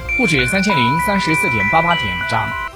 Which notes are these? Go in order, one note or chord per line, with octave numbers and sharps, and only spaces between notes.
D7
F#6
B5
B6
D7
B6
F#7
F#6
C6